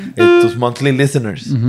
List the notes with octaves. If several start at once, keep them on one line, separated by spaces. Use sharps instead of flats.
F4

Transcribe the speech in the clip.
Eh, tus monthly listeners,